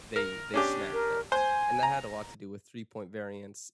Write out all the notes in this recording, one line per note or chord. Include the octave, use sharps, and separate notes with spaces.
A#4
C#4 D4 G4
A#4
C5 G#5
A#5